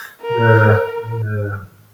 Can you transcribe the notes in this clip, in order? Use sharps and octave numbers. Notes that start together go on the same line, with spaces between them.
A#4